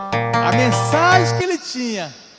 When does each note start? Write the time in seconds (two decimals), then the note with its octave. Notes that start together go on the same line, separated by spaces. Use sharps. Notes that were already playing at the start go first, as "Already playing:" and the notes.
Already playing: G3
0.12 A#2
0.33 A#3
0.52 A#2
0.72 G3
0.92 A#2
1.12 A#2